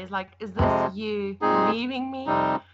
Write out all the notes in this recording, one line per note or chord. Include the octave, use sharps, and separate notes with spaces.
F2 C3 F3 G#3
A#2 G#3 C4 D#4 G#4
F2 C3 G3 C4 D#4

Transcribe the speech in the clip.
He's like, "Is this you leaving me?"